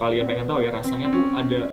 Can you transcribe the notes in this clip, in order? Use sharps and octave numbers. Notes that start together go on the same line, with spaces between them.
C4
B3
C4
C4
C#4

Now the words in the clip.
kalian pengen tahu ya rasanya tuh ada